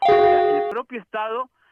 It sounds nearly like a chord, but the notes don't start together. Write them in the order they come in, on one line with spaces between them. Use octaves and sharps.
G5 F5 G#4 F#4